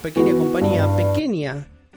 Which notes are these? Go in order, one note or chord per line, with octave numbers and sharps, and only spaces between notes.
E3 B3 F#4
G2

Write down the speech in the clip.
pequeña compañía. Pequeña